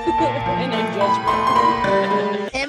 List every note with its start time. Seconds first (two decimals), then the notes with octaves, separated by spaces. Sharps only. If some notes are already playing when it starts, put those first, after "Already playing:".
Already playing: A#3 A5
0.18 A#2
0.46 F3
0.73 A3
1.00 A2 B5
1.28 A3 C6
1.47 C6
1.55 A#3 B5
1.84 G3
2.11 G#3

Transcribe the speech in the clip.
and our judgment. it